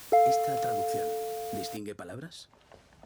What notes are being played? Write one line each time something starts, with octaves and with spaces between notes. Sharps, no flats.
A4 F5